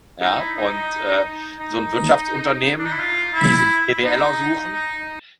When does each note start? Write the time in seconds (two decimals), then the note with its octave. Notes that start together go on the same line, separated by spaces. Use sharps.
0.21 D#4
0.38 E4
0.56 D#4
1.60 D#4
2.78 D4
2.85 D#4
2.92 E4
2.99 F4
3.34 E4
4.03 D#4
4.73 D#4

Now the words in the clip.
Ja, und äh, so ein Wirtschaftsunternehmen, die sich BWLer suchen,